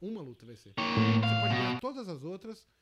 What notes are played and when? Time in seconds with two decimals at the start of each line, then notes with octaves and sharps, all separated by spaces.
0.78 A#3 C#5
0.97 A2
1.23 F5
1.50 B2